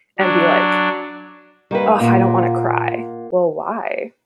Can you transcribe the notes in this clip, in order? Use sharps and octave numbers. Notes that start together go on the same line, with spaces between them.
F#3 D4
D#3 G3 A#3 B4
A#2 A#3 F4 F#5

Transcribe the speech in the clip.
and be like, oh, I don't want to cry. Well, why?